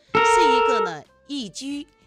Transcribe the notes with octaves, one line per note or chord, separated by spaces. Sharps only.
A4 A#4